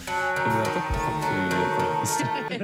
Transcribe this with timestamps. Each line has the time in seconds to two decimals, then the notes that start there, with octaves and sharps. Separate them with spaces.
0.07 F#3 A5
0.21 G#5
0.36 D#3 A#5
0.50 A5
0.65 D#3 A5
0.93 A3 A#5
1.22 F#3 A5
1.51 D#3
1.79 D#3
2.08 A3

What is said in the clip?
Hebben wij het opgefokt voor jullie? Of wat?